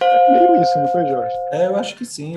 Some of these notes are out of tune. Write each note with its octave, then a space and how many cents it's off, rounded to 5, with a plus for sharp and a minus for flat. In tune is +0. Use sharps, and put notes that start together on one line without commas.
C5 +0 F5 +30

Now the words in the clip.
É meio isso, não foi, Jorge? É, eu acho que sim.